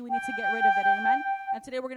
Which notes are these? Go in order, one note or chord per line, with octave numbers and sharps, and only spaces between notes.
G5